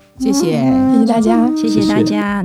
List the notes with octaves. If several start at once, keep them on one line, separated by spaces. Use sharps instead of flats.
C4
C#4
F4
A#3
C4
A#3
F4
D#4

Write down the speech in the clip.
谢谢，谢谢大家，谢谢大家。